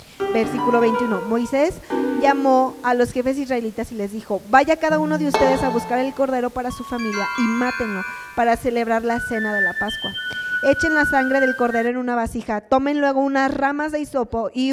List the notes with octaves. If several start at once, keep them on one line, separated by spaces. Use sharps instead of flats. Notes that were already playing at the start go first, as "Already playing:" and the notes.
G4
D3
B5
B4
A#4
C4 D4 E4 F#4 A#4 B4
F3
A4
C#6
G#6 D7
B5 C6 F6 G6 C7 E7
D6 D7
F#6 G6 A6 D#7
F#6
A6
G7
F#6
F#6
G6
A#6